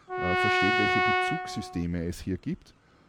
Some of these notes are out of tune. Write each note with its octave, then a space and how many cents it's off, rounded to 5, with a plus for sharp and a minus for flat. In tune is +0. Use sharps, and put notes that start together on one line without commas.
F#4 -15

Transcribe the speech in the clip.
äh, versteht, welche Bezugssysteme es hier gibt.